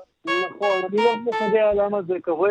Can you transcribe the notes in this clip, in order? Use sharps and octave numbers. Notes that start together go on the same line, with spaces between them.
C#5
C#5
A#4
A4